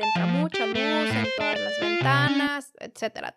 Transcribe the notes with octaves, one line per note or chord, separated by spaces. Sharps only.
A5
F3
G4
A3
A2
C5
D4
D5
F4
C3
C#4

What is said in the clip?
entra mucha luz en todas las ventanas, etcétera.